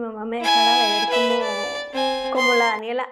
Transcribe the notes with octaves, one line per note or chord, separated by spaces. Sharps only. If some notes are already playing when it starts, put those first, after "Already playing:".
E4 G#5
B4 E5
D5
C4 G#5
C6